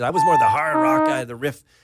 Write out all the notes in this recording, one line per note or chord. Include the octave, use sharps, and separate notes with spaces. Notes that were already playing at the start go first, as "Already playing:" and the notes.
A5
D#4